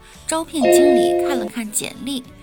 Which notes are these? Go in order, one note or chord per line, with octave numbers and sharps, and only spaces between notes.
F4 C5 D#5 F5